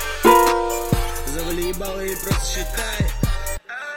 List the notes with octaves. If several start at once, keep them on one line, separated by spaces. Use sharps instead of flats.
F4 A#4 B4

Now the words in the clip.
Завали ебало и просто считай.